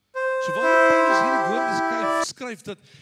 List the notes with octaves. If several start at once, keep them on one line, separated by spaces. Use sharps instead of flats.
C5
E4
G4
E4
D5